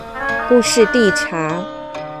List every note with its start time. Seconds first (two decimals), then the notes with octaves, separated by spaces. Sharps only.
0.14 C4
0.19 C#4
0.40 D#4
0.61 D#4
0.81 D4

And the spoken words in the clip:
故事地察；